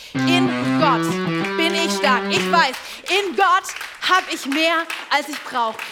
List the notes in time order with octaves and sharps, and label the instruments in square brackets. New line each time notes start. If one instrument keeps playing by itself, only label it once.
[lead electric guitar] C3
B2
C3
E3
F#3
E3
G3
F#3